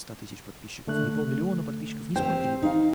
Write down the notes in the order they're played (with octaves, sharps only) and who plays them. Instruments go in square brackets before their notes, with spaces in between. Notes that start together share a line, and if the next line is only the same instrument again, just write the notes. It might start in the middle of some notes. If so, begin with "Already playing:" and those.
[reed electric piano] D3 A3 F#6
[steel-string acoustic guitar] C4 G4 C5 [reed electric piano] G5
[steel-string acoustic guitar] D#4 F5